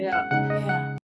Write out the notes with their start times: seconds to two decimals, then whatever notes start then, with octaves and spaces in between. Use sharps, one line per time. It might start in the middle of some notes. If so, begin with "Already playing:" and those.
Already playing: G#3 C#4 A#4
0.13 F#5
0.31 C#3 G#3 D#4 F#5
0.50 D#5
0.69 F#5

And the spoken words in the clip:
Ja. ja.